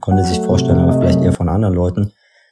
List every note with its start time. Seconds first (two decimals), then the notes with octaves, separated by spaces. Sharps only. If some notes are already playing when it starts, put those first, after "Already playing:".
0.11 F#3 F#5
0.31 A3
0.51 C3
0.70 C3
0.89 A3 D#5
1.09 F#2